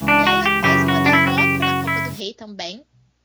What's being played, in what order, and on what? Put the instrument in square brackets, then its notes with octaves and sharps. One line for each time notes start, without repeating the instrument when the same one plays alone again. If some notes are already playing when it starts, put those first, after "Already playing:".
Already playing: [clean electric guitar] C#2 C#3 E3
D4
F#4
G4
F#2 C#3 E3 G4
F#4
D4
E4
F#4
G4
F#4
E4